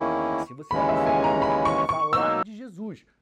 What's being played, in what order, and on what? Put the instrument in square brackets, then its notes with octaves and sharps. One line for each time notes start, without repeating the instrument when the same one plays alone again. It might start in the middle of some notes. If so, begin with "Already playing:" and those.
Already playing: [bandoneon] E2 D#3 A#3 C#4 E4 [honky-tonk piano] C#6
[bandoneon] D#2 C#3 E3 G#3 C#4 [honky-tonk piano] B5
[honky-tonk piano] E5
G#5
A#5
B5
C#6
C#6
[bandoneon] B2 F#3 A#3 D#4 [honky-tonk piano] E6